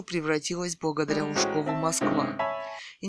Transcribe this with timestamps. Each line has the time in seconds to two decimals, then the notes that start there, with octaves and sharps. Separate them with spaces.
1.08 G3 G#3
1.35 A1 G#3 F#4 C5 C#5 G5
1.66 C4 E5 A5
2.01 G2 C3 D#3 G#3 C4 C#4
2.39 C#5 E5 G#5 A5 B5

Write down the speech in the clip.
превратилась благодаря Лужкову Москва. И